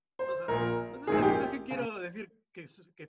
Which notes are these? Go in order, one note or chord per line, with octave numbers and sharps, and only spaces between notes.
C5
A#1 A#2 A#4
A#1 G#2 D#3 G#4
G4
C#3